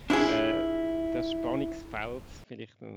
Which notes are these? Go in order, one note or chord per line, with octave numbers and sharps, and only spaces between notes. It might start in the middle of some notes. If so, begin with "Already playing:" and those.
D4 E4 F4 G#4